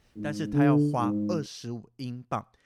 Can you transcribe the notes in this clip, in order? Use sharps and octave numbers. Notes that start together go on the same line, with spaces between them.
G#2
D3
G#2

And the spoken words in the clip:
但是它要花二十五英镑，